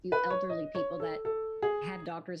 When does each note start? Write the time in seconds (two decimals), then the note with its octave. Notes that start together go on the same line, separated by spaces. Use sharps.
0.12 B4
0.30 C#5
0.50 D#5
0.75 C#5
1.00 A4
1.25 A4
1.62 G#4